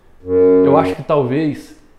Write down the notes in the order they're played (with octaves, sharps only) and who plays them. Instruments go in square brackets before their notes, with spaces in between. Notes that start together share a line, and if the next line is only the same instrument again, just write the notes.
[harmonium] F#2